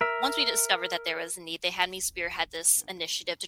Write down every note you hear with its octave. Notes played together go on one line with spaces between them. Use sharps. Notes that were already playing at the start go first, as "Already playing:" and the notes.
A#4 E5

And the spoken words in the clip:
once we discovered that there was a need, they had me spearhead this initiative to